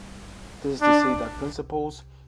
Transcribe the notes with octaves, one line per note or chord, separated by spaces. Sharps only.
D4